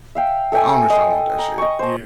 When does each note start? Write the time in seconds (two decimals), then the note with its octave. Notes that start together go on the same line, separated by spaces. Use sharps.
0.15 E5 F5 G5
0.52 A4 E5 G5 G#5
0.90 D#5 C6
1.39 A#5
1.58 D#5 C#6
1.79 C5 A5